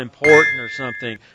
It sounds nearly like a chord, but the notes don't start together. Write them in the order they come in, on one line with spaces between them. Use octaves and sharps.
C7 G#6 A6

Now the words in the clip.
important or something.